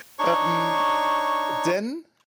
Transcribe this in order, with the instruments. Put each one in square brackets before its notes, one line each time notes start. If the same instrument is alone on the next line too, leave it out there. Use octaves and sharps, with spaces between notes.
[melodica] D4 D#4 C#5 C#6